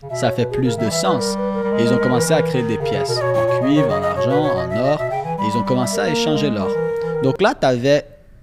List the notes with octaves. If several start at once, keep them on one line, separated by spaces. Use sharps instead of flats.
C#3
B2 E5
C#5
B2 B4
G#4
C#3 A#4
D#3 E5
G3
E3 E5
G3 B4
A#4
B4
A#4
G3
G#3
G#3
G#3
E3
E3
D#3
C#3 A#4
C#3 G#4
B2 A#4
D#5
B2 C#5
A#2 C#5
B2 C#5
C#3 D#5
D#3 C#5
C#3 D#5
D#5
B2 C#5
B4
C#5
D#5
E5
D#5
B2 E5
C#3 G5
E3 G#5
G3 B5
B5
B5
E5
A#4
A#3
G#3
G3 A#4
E3
E3
D#3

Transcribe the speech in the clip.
Ça fait plus de sens. Et ils ont commencé à créer des pièces en cuivre, en argent, en or, et ils ont commencé à échanger l'or. Donc là, tu avais